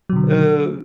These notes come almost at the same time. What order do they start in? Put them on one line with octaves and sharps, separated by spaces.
F#3 B2 D3